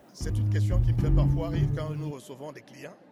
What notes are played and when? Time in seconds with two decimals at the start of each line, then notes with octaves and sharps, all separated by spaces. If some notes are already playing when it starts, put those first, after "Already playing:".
0.21 G#2
0.71 A#2
0.98 F#1
1.22 D4
1.53 D3